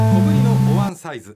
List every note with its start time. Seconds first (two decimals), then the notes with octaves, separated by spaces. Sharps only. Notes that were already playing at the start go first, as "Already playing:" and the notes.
Already playing: A2 A3
0.12 G3
0.35 C3
0.59 G3